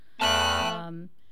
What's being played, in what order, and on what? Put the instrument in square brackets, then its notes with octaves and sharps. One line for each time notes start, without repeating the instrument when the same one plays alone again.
[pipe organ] E2 F6 [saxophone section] A3 [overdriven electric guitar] G5 A5 [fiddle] F#6